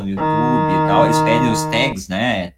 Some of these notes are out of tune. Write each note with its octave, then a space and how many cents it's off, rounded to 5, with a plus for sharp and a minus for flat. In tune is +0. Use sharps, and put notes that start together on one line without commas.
D#3 +0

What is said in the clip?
no YouTube e tal, eles pedem os tags, né?